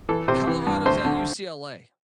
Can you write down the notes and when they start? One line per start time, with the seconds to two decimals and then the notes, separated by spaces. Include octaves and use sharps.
0.09 E3 A4
0.28 C3 C5
0.47 E3
0.67 G2
0.85 D2 C5
1.05 D3